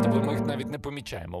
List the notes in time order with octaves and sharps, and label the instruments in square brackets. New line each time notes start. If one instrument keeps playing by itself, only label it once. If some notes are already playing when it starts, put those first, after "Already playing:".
Already playing: [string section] A2 G3 A#3